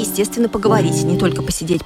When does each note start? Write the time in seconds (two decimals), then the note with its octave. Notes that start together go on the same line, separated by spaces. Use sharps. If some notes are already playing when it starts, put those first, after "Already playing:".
Already playing: C#3 F#3 D4
0.65 C3 D#3 G3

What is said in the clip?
естественно, поговорить, не только посидеть,